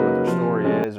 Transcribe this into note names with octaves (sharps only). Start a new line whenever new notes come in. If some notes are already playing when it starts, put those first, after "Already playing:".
Already playing: C#3 F#3 A#3 D#4 F#4 B4
C3 F3
G#3 C#4